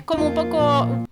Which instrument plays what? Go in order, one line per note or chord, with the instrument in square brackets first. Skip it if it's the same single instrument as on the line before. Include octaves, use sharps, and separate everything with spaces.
[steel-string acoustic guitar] D#4
F2 F3 A#3 F4
A#2 F3 A#3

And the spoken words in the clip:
como un poco.